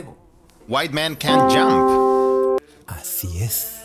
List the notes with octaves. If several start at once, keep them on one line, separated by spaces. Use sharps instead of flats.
C4 G4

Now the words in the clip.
White Man Can't Jump. Así es.